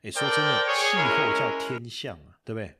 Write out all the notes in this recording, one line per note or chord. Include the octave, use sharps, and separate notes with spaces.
A4 A#4 C5 D5 G5
G#4 C#5
G#3 C#4 E4 A#4